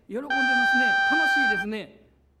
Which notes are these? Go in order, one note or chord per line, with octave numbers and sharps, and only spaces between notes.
G5